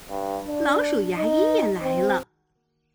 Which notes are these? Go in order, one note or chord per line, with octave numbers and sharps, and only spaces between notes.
G2
D4
D#4
C4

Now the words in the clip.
老鼠牙医也来了。